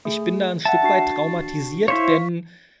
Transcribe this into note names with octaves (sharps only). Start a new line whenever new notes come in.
A3 G#4
E5 F#5 A5
D4 F#4 C7
E4 C5 C#5 F5 C#6 B6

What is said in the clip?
Ich bin da ein Stück weit traumatisiert, denn,